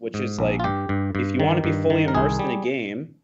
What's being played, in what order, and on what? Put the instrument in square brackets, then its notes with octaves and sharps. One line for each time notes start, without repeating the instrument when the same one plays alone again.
[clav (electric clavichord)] G#2
A#1
F4
G2 G4
G2
G2
D#3
G2
D#3
A#4
C2 G#4
G3